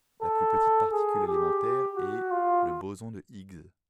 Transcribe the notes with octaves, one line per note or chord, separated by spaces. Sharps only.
A4
G#4
G4
F#4
F4